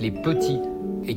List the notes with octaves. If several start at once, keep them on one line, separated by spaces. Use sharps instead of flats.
E5
F#4
F#5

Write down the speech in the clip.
les petits et